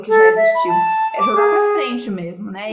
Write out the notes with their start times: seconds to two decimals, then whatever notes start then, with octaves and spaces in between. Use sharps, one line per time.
0.09 A4
0.37 E5
0.55 B5
0.68 A5
1.19 D6
1.36 G#4